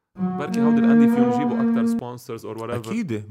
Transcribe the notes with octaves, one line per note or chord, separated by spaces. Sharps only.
F#3
A#3
A#3
B3
A#3